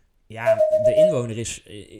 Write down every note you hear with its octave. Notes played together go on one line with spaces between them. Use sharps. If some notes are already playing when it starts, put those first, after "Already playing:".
E5
D#5
D#5
D#5
D#5